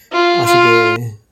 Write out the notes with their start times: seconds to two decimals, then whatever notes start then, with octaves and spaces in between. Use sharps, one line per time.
0.12 F4
0.45 F4